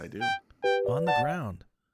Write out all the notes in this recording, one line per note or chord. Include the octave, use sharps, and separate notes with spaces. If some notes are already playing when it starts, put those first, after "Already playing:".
G5
G4 B4 G5
B4 D5
D5 F#5 A5